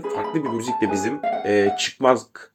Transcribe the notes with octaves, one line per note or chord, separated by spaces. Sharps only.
C#4 G#4 B4 B5
A5
B5
B5
A5
A5
G#4 B4 G#5
C#4
F5
F#5
F#5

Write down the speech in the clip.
farklı bir müzikle bizim e, çıkmak